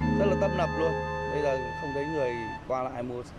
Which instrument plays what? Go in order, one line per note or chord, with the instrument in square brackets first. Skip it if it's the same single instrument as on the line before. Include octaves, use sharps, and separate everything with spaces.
[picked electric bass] D#2 [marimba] A3 B3 D#4 [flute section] G#4 C5 [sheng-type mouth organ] A5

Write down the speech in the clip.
rất là tấp nập luôn. Bây giờ không thấy người qua lại mua.